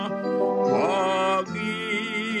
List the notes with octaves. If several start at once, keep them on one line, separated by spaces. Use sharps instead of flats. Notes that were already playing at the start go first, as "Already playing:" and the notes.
G3
B3
G3
B3
G#3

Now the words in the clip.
bagiku